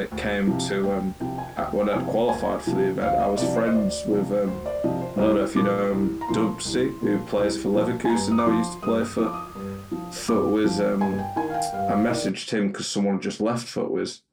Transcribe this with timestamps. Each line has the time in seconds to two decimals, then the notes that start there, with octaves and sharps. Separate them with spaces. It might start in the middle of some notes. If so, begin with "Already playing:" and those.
0.12 D2
0.47 C3 F3
0.84 D2 G5
1.20 C3 F3 G5
1.38 G#5
1.56 D2 G5
1.87 G5
1.93 C3 F3 G#5
2.29 D2 G#5
2.66 C3 F3
3.02 D2 F5
3.19 D#5
3.37 C3 F3 D5
3.56 C5
3.67 D#5
3.74 D2 D5
4.10 C3 F3
4.47 D2 C5
4.66 D5
4.83 C3 F3 D#5
5.01 C5
5.19 C2 D#5
5.56 A#2 F3 D6
5.92 C2
6.21 A#5
6.28 A#2 F3 C6
6.65 C2
7.01 A#2 F3
7.37 C2
7.74 A#2 F3
8.05 G#5
8.10 G2 A#5
8.31 D#6
8.38 D6
8.46 F3 C6
8.83 G2 D#6
9.19 F3 D#6
9.27 D6
9.34 D#6
9.55 G2
9.91 F3
10.28 G2 D6
10.64 F3
11.01 G2 G#5
11.19 G5
11.36 D#3 G#5
11.50 F5
11.54 G5
11.73 G2 F5
12.09 D#3 D5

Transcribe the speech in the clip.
it came to um, uh, when I'd qualified for the event, I was friends with um, I don't know if you know him, Dubsy, who plays for Leverkusen now. Used to play for Futwiz. Um, I messaged him because someone just left Futwiz.